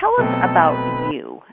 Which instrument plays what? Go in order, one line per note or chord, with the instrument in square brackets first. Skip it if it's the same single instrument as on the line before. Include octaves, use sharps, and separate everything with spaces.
[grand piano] B2 F#3 A3 C4 [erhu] A4
[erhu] B4